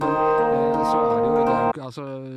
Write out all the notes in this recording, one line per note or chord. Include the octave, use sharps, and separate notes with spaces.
D#3 C5
A#3
D#3
A#3
A#4
D#3 C5